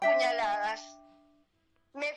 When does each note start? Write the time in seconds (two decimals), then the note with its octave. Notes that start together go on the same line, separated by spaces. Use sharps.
0.02 D4 E5 G5